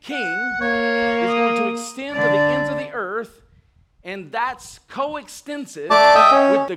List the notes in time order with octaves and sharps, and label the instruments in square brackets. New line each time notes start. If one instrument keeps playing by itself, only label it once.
[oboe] F#5
[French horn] A#3 [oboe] C#5
[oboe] D#6
[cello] D3 D5
[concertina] A3 D5 A5 D6
D#5 E5 G5
C#4